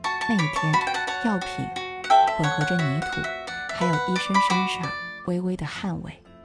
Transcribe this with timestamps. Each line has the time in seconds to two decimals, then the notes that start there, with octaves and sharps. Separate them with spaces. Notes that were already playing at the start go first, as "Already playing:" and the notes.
0.04 F#4 A5 C#6
0.21 A5 C#6
0.39 C#5 B5 D6
0.56 A5 C#6
0.73 F#4 B5
0.81 A5
0.87 G5
0.94 F#5 A5
1.07 C#5 F#5 A5
1.41 F#4
1.76 F#4
2.04 F#5
2.10 A4 E5 G5
2.27 E5
2.44 C#5 F#5
2.61 F#5
2.79 F#4 E5
3.02 F#5
3.12 F#4
3.24 E5
3.47 D5 F#5
3.69 E5
3.81 B4
3.93 F#5
4.16 D5 D6
4.34 B5 D6
4.50 F#4 B5 D6
4.83 D5